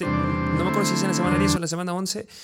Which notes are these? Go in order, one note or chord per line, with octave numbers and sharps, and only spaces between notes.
E2 C3 G3 D4 C5
D5
C5
D3 A3 C4 E4
E2 D3 G3 D4 C5
A#4
C5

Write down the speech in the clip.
me acuerdo si es en la semana 10 o la semana 11,